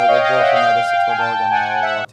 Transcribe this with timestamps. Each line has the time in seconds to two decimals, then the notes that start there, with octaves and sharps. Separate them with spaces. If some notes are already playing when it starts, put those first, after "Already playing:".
Already playing: F5 G5
0.08 C#5 D#5
0.24 D#5 F5
0.40 E5 F#5
0.56 F5 G5
1.09 G#5
1.19 G5 A5
1.35 G5 A5
1.51 F#5 G#5
1.83 E5 F#5